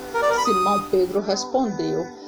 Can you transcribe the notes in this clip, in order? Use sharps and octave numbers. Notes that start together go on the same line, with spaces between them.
A#4
D5
A#4
B5
D#6